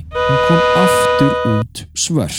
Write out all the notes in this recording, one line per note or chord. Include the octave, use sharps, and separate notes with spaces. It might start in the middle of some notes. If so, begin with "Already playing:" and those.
B4 D#5